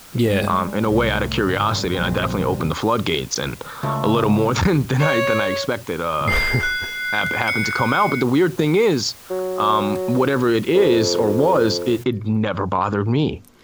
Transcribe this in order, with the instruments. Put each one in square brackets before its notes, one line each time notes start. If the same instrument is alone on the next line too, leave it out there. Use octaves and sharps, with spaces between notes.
[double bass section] G3 G#3
C2 A2 A3
G#1 G2 C#3 F#3 G3
A#1 E2 C#3 F#3 G#3 C4
G2 C3
[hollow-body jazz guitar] C#2 [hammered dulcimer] A3
[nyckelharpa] C#5
[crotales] C7
F#6
C#7
[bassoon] F#3
F2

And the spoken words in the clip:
Yeah. Um, in a way, out of curiosity, and I definitely opened the floodgates, and a little more than than I than I expected uh happened to come out. But the weird thing is, um, whatever it is or was, it, it never bothered me.